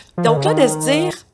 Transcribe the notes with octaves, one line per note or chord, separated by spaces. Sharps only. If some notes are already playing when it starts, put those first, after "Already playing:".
F3
D#3
C#3
D#3